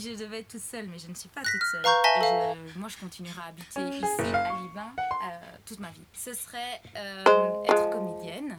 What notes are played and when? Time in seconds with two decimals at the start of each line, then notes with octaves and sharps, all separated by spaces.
1.45 F#6 A#6 B6
1.61 F6
1.84 B4 F5 A#5 C#6 G6
2.04 E5 G#5 A5 A#6 B6 G7
2.21 A4 F5
3.76 C#4
4.03 G#4
4.19 F#1
4.34 F5
4.50 C#6
4.98 F#5
5.11 C6
7.26 G#3 C5
7.69 F3 G#3